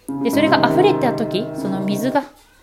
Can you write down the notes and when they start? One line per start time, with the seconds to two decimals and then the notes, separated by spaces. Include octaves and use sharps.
0.08 C#3
0.21 C#3
0.33 G#2
0.46 C3
0.58 D#3
1.58 C#3
1.74 C#3
1.91 C3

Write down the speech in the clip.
で、それが溢れた時、その水が、